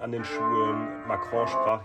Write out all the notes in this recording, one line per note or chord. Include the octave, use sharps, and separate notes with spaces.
D3 D4 A4 G5
G4 E5 C6
D#4 C#5 F5
D#4 F4
C3 E3 C4 C#4
G#3 C#5